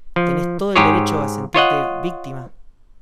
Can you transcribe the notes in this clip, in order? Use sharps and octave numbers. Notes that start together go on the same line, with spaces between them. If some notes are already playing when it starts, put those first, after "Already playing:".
F3
G#2 G4 G#4 C#5
F4 C#5 D#5 F#5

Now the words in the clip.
tenés todo el derecho a sentirte víctima.